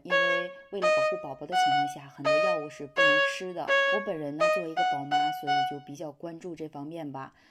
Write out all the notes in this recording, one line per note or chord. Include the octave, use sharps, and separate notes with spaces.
C#5
D#5
F#5
D#5
C#5
C#5
D#5
F#5
F#5
F#5